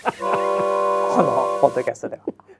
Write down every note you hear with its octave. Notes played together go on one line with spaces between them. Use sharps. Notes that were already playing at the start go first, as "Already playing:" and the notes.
G3 F4 B4 C#5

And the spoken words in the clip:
このポッドキャストでは